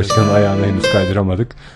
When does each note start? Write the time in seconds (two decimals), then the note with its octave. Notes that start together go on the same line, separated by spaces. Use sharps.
0.10 D3 A3 E4 B4 D5
0.47 E3 A3 E4 B4
0.84 C5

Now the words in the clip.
Başkanın ayağına henüz kaydıramadık.